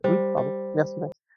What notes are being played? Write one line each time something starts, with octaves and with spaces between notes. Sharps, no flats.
G3 C5
G3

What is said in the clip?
Oui, pardon. Merci Max.